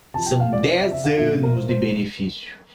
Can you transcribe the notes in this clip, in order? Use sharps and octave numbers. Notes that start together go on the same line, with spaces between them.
C3 F3 A5
G5
F5
D5
C5
E5
E5
F5
A#2 F3 E5
A#4
C5
C5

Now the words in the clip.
são 10 anos de benefício.